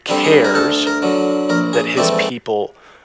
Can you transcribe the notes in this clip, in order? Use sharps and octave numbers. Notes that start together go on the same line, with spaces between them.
D3 G3 C4
G#4
A#4
D2 A4
A#4
D3 F#3
A#1 A#4
G#4
G#2 E3 A3 C4 D5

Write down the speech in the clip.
cares that his people